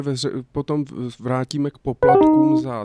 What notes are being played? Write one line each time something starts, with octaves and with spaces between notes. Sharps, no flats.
B4
F#5
G4
D#4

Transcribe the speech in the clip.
ve, potom vrátíme k poplatkům za